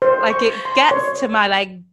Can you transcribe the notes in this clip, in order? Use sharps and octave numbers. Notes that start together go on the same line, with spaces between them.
C5
C#6
C6
C#5